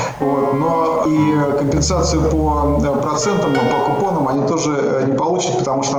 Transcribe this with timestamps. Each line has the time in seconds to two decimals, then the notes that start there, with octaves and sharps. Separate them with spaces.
0.21 C4 C#4 C6
1.16 G#2 D3 C#4 B5
1.73 D2 E3 F#3
3.21 A#4
3.55 F#5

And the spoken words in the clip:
вот, но и компенсацию по э, процентам, по купонам они тоже не получат, потому что